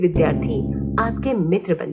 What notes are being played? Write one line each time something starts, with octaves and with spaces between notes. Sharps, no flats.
C#2 A2 C3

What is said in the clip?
विद्यार्थी आपके मित्र बन